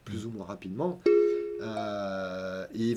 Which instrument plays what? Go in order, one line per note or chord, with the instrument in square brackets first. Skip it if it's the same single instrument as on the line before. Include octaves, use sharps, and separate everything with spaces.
[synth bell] F4 G#4
F5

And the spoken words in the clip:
plus ou moins rapidement, euh, et ils